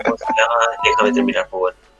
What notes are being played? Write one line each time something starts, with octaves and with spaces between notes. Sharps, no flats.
A5
E6
F5
B5
B3